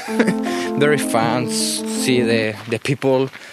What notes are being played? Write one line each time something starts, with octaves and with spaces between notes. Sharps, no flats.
A3
C4
F4
A3
C4
D#4
D#3
A3
D#4
A3
C4
A2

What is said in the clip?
Very fans, See the the people